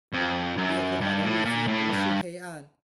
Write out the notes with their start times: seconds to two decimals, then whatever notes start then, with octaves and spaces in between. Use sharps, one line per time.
0.13 F2
0.57 F#2
1.01 G2
1.24 A2
1.45 A#2
1.67 A2
1.90 G2